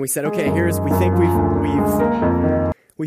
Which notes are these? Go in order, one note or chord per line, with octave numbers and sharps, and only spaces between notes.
G#3 G#4
F#2
D#3
F#2
F3
D2
D3
G#3
A#3 A#4
F2
D#3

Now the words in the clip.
we said okay here's we think we've we've we